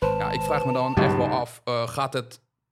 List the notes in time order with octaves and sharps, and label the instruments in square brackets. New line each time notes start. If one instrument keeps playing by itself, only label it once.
[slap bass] G#1 [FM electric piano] B4 C5 [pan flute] A5
[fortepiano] C#2 B2 [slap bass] G2 F#3 A#3 [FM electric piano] D#4 G4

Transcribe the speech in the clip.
Ja, ik vraag me dan echt wel af, gaat het